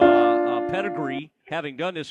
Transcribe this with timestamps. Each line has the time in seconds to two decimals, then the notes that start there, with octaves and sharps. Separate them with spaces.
0.01 D4 F4